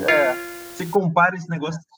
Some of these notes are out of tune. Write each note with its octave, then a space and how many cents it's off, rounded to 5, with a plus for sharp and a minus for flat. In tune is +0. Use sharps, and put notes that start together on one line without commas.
F4 -15 A#4 +0 C#5 +0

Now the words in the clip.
É, Você compara esse negócio